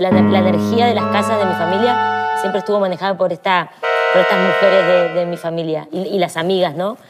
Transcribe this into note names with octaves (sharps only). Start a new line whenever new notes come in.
G#2
A3 C#5 E6
A4 F#5 A5
A#4 C5 D#5 E5 F#5 A#5